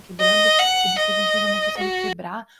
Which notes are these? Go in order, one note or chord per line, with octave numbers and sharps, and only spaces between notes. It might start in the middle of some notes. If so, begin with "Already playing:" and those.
D#5
F#5
D#5
F#4